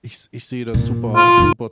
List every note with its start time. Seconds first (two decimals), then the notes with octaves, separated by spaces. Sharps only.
0.74 A#2
1.16 F4
1.38 F#1 D#4